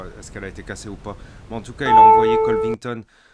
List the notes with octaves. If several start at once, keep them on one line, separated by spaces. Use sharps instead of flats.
A4